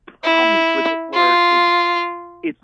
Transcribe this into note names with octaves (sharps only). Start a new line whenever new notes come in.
E4
F4